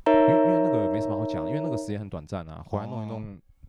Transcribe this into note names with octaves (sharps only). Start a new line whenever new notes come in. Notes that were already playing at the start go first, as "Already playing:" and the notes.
D#4 A#4 C#5 E5 A#5